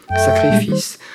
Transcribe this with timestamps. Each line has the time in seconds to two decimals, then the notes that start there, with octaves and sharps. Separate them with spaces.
0.10 F#2 A3 G5
0.50 A#2 G3 G#3
0.68 D#3 G3 C5